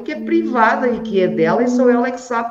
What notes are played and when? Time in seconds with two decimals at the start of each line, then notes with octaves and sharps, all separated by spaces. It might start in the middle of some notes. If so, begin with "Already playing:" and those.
0.16 A3
1.59 B3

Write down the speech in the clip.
que é privada e que é dela e só ela é que sabe